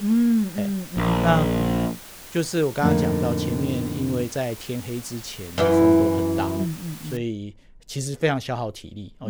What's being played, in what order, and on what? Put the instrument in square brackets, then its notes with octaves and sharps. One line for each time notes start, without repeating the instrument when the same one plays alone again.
[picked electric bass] A#1
[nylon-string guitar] F2 A2 D3 A#3 D4 D#4
[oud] F#2 E3 E4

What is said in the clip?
嗯嗯嗯，那就是我刚刚讲到前面，因为在天黑之前的风都很大，嗯嗯，所以其实非常消耗体力哦。